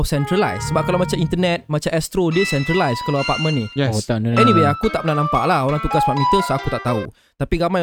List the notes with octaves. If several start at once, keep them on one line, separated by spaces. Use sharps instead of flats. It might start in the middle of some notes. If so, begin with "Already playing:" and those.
G#4
D1 A#4
E6 B6
B5
F6 C7
E6
D#4
D5
C#6
A3
G#5
B5
F5
G4
C5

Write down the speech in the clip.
centralized Sebab kalau macam internet Macam Astro Dia centralized Kalau apartment ni Oh, Yes. tak, no, no, Anyway no. aku tak pernah nampak lah Orang tukar smart meter So aku tak tahu Tapi ramai